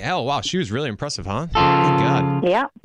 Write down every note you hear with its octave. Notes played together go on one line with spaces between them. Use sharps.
C#3 F3 F4 A4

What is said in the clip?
Elle, wow, she was really impressive, huh? Good God. Yeah.